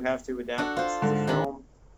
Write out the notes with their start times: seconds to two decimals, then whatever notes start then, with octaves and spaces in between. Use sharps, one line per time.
0.58 D4 F#4 A4
0.77 F4 C5
1.02 G#2 D3
1.27 D#3 D4 B5